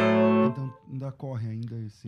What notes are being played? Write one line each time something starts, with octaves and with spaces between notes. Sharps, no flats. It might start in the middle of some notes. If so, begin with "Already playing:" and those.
Already playing: A2 F#3 A3 C5